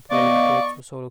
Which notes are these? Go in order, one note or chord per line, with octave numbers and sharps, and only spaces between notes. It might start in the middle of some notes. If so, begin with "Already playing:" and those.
B3 D5 D#5 F5 C#6